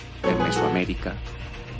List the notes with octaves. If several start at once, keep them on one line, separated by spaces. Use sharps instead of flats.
G#2 F#3 B3 A4 C#5
G#4 B4
F#4 A4